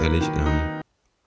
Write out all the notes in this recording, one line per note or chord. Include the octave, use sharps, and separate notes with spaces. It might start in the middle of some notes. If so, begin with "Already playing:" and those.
Already playing: F#3 A#3 B4
D#3
D#4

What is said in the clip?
ehrlich. Ähm,